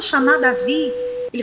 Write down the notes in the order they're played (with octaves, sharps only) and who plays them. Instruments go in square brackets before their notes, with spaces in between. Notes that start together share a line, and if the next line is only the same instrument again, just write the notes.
[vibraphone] B4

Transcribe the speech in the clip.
chamar Davi, ele